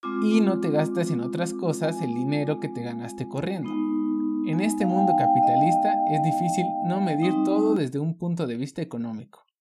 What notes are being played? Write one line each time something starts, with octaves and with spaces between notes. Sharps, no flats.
G#3 C4 F4 D6
G#5
G#3 B3 D#4
G#5
F5
G5
G#5
G5
D#5
G3 C4 D#4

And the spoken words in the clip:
y no te gastas en otras cosas el dinero que te ganaste corriendo. En este mundo capitalista es difícil no medir todo desde un punto de vista económico.